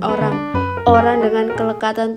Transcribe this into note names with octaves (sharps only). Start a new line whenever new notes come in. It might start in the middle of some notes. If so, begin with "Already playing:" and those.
Already playing: F3
B3
D3
D4
F#2 B4
A#4
F#2
A#4
G#4
G#4
G#3 F#4
A#4
A#2 G#4